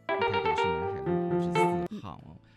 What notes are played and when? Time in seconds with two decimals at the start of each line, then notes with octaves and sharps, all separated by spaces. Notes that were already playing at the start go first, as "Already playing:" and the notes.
0.09 E4 G4
0.22 A#4
0.34 G4 A#4
0.45 A4
0.57 G4 A#4
0.82 G4
1.06 F3
1.31 F3
1.55 F3 A4